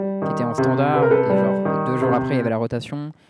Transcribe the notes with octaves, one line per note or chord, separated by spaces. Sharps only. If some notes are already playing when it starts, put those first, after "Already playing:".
Already playing: G3
D#3
C3
C3 B4
A#4
A4 B4
G3
D#3
C3